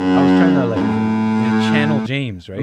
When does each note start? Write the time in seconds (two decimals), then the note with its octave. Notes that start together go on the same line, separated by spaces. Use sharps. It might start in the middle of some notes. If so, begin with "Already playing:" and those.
Already playing: F#2
0.75 F#2
0.81 A2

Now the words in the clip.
I was trying to like uh, channel James, right?